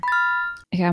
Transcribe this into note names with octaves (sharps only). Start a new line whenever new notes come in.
B5 F6 A6